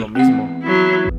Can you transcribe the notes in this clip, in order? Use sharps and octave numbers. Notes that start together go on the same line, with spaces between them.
C4 F#5
F#3 E4